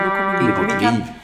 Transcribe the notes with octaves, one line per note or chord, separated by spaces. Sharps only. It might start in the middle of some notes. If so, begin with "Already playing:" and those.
Already playing: G3
G3